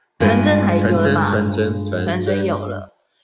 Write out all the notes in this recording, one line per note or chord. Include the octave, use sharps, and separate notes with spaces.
G2 G#3 F4 G4 B4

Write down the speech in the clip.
传真还有传真了吧？传真传传真有了。